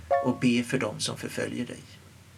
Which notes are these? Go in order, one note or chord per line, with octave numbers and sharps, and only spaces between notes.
C#5 F5 C#6 A6